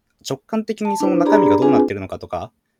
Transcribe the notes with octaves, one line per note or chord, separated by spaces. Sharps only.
A5
D4 E4 B4 C5
D4 G4 G#4 D5 A#5 B5
C4 D4 F4 G#4 B4 G#5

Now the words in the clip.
直感的にその中身がどうなってるのかとか、